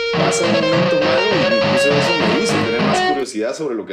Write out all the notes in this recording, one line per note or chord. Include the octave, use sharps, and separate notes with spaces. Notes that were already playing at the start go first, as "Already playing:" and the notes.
Already playing: A#4
F2 D#3 F#3
A#2 G#3 C5
C#5
C5
C3 D#3 F#3
G#2 F#3 C5
A#4
F#2 D#3 F#3 C5
C#5
C#5
G#2 D#3 G#3
F2 C#3 G#3 C#5
A#4
F#2 F3 G#3
G#2 D#3 G#3
F#2 D#3 G#3 G#4
F#4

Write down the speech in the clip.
pasa un momento malo e incluso eso me hizo tener más curiosidad sobre lo que